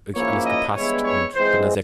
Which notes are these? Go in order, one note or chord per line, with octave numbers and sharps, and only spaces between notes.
G#2 F3 A#3 C#4 E4 C#5
D#5
G2 E3 G#3 B3 E4 C#5
C#5
G#2 E3 G#3 C4 C5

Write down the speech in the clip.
wirklich alles gepasst und bin da sehr